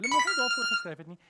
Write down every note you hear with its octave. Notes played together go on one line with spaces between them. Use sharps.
C#7
B5
B6
F6